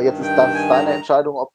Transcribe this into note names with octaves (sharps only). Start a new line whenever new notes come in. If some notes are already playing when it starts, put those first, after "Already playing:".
Already playing: G2 D#3
G5
G#5
A#5
A#5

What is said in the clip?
jetzt ist das ist deine Entscheidung, ob